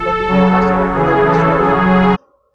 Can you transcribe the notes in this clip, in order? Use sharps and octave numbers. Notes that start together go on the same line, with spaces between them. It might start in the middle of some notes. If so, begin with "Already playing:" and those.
Already playing: A4
C#3 F#3
C#3 E3 G#4
A4
C#3 F#3 G#4